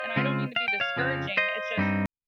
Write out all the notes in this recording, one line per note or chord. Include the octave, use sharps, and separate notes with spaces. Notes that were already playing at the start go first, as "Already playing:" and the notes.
Already playing: C5 D#5
C#3 G#3 C4 F4
F5
G5
C#5 F5
F2 C#3 F3 C4
C5 D#5
G2 G3 C4 D#4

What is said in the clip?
And I don't mean to be discouraging. It's just,